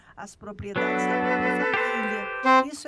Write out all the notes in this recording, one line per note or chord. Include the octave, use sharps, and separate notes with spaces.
F#3 B3 D4 A4 B4
G4 C5
C4 C5